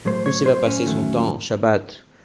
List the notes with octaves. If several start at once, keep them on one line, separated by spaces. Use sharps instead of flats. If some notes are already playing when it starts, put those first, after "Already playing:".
A2 F#3 A3 C5
C#5
C5
C#4
E2 D#3 F#3 A3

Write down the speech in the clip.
Plus il va passer son temps Shabbat